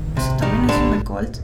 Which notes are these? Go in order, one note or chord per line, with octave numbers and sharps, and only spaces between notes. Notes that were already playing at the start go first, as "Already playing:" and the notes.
Already playing: D#3
C3
D#3 G3 D#4
D3 G3 D4